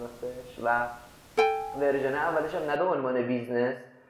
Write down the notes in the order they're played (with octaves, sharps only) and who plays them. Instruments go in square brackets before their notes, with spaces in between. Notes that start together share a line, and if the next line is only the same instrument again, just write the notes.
[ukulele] A4 G5 G#5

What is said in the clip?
راستش. و ورژن اولش هم نه به عنوان business